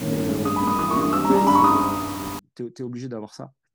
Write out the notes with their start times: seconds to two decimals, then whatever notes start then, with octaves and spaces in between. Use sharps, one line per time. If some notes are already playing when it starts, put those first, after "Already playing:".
Already playing: G1 D#3 C#4
0.11 G2
0.28 G#3
0.45 G2 D#6
0.56 B5
0.62 A#3
0.67 D#6
0.79 E3 D#6
0.91 C#6
0.96 G2
1.02 D#6
1.13 G#1 E6
1.24 A#5
1.30 G3
1.35 A#5
1.47 G2 B5
1.55 C#6
1.64 D#6